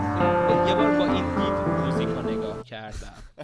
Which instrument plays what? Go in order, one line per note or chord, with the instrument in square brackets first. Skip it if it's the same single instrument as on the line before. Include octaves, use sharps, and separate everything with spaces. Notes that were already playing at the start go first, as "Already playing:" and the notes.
Already playing: [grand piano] A1 G2
F3
F3
D4
F2
G3
E3
A3
A3